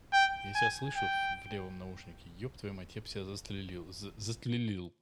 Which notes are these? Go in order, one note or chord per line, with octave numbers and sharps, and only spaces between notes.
G5
G#5
G5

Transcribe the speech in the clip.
Я себя слышу в левом наушнике. Ёб твою мать, я бы себя застрелил. За- Застрелил.